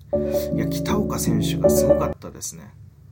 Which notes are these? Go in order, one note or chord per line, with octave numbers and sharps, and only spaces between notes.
D2 D5
C#5
D5
C#3 E3
D2
C#3 E3
D2 D5
C#5
D5